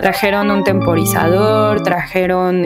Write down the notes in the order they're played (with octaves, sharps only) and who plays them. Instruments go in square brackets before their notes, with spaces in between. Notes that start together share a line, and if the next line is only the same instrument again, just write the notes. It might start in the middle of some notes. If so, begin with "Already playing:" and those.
[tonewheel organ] F5
G5
A5
A#5
C#4 C#6
A#5
A2
D6
G3 D6
A2
C#4
E3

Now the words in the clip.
Trajeron un temporizador, trajeron